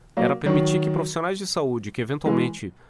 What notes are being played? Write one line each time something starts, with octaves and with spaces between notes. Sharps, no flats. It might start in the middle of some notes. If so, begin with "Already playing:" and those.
F#3 A#3
D#3 F#3
E3 G#3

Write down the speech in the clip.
era permitir que profissionais de saúde que eventualmente